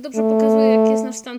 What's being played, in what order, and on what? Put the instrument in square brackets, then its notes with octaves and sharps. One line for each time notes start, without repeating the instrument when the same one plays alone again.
[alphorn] A3